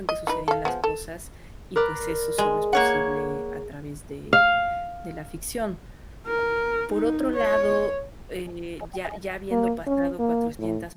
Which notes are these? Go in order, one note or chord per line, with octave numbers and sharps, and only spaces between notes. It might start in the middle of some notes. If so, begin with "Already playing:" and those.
D#5
E3 D#4 B4
A4 F5
F3 G#3 B3
A4
A#4 B4 D5
G#3
A#3 C#5 F#5
F5
A#4
D#4
C#5
A#3
C#4
A#3
A2